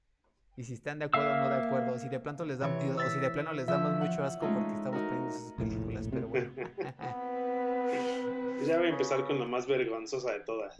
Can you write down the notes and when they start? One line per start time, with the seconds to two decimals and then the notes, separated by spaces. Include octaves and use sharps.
1.14 A#3 E5 F5 E6
2.61 C3 E3 C#5 D7
2.97 E6 A6 B6
3.68 F3 C#4 E5 E6
4.01 F#5
4.41 G#3 A3 C#4 D#4 F4
4.93 D#4 F#4 A#4
5.58 F1 A#1 A2
6.13 C3
7.02 B3 C4 B4
8.92 C#3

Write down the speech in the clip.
Y si están de acuerdo o no de acuerdo, o si de plano les damos, o si de plano les damos mucho asco porque estamos poniendo sus películas, pero bueno. ya voy a empezar con la más vergonzosa de todas.